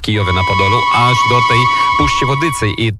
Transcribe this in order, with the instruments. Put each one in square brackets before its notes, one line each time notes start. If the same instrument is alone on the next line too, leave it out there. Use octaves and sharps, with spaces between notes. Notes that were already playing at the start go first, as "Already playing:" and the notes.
[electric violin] B5 C#6